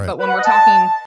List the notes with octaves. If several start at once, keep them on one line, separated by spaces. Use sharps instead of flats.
B4
F#5
D#5
A5